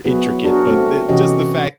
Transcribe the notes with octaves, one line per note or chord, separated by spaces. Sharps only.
F#3 B3 E4 F#4 G#4 B4
D4 F#4 G#4 A#4
A3 C4 F#4
C3 E3 C#4 F#4 G4 D#5